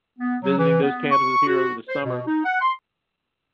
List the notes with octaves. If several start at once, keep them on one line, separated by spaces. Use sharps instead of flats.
B3
F#3
E3
B3
C#6
F#4
C5
B2
D#4
F#5
C6